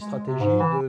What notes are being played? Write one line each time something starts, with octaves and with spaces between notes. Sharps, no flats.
G#3
C3
G#2
E3